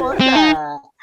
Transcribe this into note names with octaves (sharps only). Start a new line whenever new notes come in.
C4
D#4